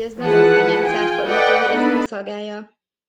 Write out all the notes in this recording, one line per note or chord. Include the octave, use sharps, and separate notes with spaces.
E3 F3 G#4 B4 F#5 A5
F4 G#4 G5 G#5
A4 B4 D5 D#5 F#5 G5
B3 D4 D#4 A4 B5